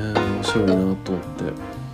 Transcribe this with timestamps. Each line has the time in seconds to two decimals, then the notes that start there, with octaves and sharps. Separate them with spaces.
0.15 F3 B3 F4 C5 A#5
0.45 F4 A#4
0.68 F#3 A3 C#4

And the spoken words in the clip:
面白いなと思って